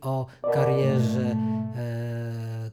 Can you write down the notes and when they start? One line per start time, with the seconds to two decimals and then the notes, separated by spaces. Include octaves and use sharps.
0.44 B2 A#4 D5
0.83 G#2 B2 A3